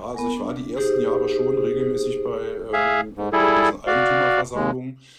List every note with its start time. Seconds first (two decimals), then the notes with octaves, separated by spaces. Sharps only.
0.14 B3 A#4 G#5
0.37 D4
0.77 D#4 G4 G#4 C5
2.73 G#4 E5 F5
3.18 G#2
3.33 G3 E4 G#4 A4
3.87 F#4 D5 F5
4.55 D#2 G#3